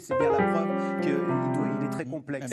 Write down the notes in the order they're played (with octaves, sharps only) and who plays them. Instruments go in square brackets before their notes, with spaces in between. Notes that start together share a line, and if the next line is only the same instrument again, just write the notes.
[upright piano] C5
A#4
G#4
[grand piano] F3 [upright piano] G3 G4
[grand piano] C#4
F3
C3
G#3